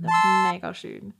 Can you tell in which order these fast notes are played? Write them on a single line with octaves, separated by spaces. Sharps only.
A5 C6 E6